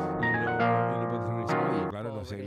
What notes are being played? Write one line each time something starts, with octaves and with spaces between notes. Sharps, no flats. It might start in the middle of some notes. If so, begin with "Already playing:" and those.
Already playing: F2 D#3 F#3 F#5
A#5
G#5
F#5
A#2 F3 A#3 F5
D#3 F#3 C#4 F4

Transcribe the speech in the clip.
y no, y no puede reunirse con ellos. el Claro, no sé, pobre.